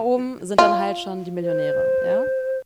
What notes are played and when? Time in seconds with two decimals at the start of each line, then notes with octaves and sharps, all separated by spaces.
0.58 F4
1.41 C5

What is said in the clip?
oben sind dann halt schon die Millionäre, ja?